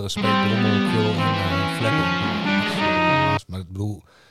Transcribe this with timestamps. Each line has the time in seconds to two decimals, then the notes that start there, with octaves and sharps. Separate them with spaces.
0.17 G#3
0.22 G3 C4
0.54 B3
0.86 F3
1.17 E3 C4
1.25 D#3
1.33 E3
1.49 C#4
1.80 F3 C#4
1.91 D#3
2.02 F3
2.22 A3
2.34 G#3
2.44 G3 D4
2.60 G#3
2.69 F#3
2.76 G3 D#4
2.86 F#3
2.97 F3
3.08 C#3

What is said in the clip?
respect, Drommel, Krul en eh, Vlekken. Ik bedoel, niks eh, naast, maar ik bedoel,